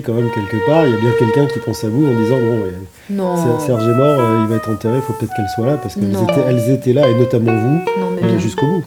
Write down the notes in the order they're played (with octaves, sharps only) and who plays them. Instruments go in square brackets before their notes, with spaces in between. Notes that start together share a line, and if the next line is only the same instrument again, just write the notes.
[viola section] A#4
A#4
[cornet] B4
E5
E4
D#5
A4
F#5
F#4
[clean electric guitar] D5
C5
F#4
A#4
F#3
A4